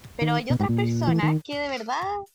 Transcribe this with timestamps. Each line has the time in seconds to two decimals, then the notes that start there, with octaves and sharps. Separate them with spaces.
0.21 D#3
0.50 B2
0.59 G#2
0.69 A#2
1.07 E3
1.23 D#3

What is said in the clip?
Pero hay otras personas que de verdad